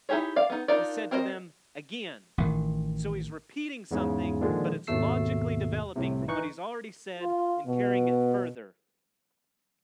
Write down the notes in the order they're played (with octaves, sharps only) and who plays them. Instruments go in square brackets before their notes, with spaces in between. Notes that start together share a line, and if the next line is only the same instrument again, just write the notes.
[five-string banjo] D#4 E4 G4 G#4 C#5
D5 F5
B3 D#4
D4 D#4 F4 A#4 D5
C4 A#4 C5 C#5 D#5
[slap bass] A1 D#3
[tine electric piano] E2 G#2 C#3
A#2 D3 D#3 F3 G#3
G#1 D#2 B2 A3 E6 C7
C2 A2 C3
E3 D#4 C#6 F#6
[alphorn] F4
B2